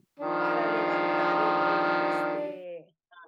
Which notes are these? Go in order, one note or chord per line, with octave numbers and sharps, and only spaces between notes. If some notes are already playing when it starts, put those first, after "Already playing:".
D#3 F3 D4